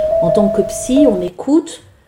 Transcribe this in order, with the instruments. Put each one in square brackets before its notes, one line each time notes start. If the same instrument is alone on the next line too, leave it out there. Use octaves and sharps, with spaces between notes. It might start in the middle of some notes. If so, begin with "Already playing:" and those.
Already playing: [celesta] D#5
E5
D#5
D#5